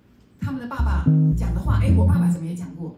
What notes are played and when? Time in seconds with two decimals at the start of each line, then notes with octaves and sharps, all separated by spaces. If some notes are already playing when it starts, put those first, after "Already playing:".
0.79 C#2
1.06 D#3 C4
1.31 A#1
1.65 B1 G#2
1.87 F2 G#3
2.15 F3